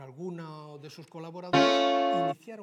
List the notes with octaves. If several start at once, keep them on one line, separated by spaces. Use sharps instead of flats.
A3 C#4 F4